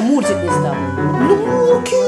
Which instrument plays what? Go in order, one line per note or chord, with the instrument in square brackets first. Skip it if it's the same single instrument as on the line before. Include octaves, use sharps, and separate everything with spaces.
[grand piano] F#2 D5
D3 F#3 B4
F#2
D3 F#3
F#4
E2 E4
B2 F#3
E2